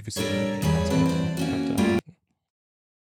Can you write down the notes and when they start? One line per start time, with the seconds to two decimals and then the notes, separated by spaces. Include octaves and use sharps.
0.16 G3 D4 A4 A#4 C#5
0.62 E2 G3 B3 G#4 C#5
0.90 A2 E3 C4 F#4 B4 A5
1.06 C5 D5
1.37 A#3 C#4 F#4
1.77 F#2 G3 A3 A#3 F4 G5